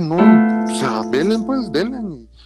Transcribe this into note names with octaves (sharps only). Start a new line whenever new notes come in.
A3 B3 E4 F4